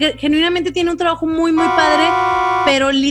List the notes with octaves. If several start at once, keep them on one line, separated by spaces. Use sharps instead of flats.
F4 F#4 B5 C#6 D6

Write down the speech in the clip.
genuinamente tiene un trabajo muy, muy padre, pero,